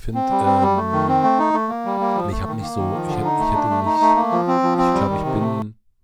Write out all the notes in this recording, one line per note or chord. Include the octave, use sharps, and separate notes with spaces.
C4
G3
C4
G3
A3
D#3
C4
A3
D#4
A3
A#3
G3
A#3
F3
A3
D#3
A#3
D#3
F3
D3
D#4
A3
D4
A3
D#4
A3
A#3
F3
C4
F3
C4
G3
D#3
C3
A3